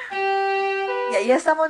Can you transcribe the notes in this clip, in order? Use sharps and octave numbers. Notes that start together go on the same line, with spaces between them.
G4 G5
B4